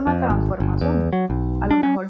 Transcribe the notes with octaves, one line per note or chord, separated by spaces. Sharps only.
F2
G#1
G1
E2
F#3
B1
D4
C#4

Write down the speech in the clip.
una transformación. A lo mejor